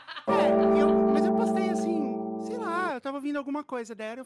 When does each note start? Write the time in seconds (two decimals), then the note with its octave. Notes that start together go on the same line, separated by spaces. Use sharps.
0.27 A2 G3 D5 A#5